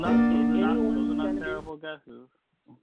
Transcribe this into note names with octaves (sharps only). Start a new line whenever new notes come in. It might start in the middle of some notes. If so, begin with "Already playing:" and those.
A#3 D4 F#4 D5 D#5